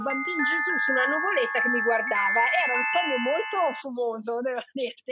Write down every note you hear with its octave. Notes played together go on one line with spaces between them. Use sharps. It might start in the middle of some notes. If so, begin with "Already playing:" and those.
Already playing: G#5 D#6 F#6
C7
C7
A5 D#6 F#6 A6
G#6
A6
G#6
G#5 C#6 F#6
G#5 C#6 E6 A6
C#7
C6 F#6 C7
A6
C7
C#7
E7
A5 C6 D#6 F#6 E7
F#7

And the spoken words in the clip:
Bambin Gesù su una nuvoletta che mi guardava. Era un sogno molto fumoso, devo dirti.